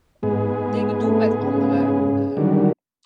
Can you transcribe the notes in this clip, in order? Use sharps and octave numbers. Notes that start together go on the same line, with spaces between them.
G#2 G#3 B3 G#4
A3
C#3
D3 D#3 F#3 G3